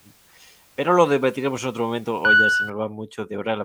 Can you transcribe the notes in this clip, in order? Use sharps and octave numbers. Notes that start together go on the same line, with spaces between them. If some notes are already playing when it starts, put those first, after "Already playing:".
F#6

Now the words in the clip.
¿no? Pero lo debatiremos en otro momento, hoy ya se nos va mucho de hora, la